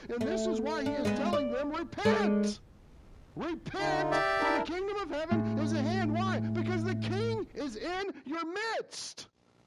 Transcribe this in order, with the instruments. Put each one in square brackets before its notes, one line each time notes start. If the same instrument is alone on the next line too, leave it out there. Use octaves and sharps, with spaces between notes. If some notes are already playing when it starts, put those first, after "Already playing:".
[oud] A3
D4
G#3 B3
D5
G#3 A4 D5
[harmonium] D3 D#4 F4
[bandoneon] G4 D5 E5
[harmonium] D4 E4 A#4
[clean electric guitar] A2 G#3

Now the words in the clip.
And this is why he is telling them, repent. Repent, for the kingdom of heaven is at hand. Why? Because the king is in your midst.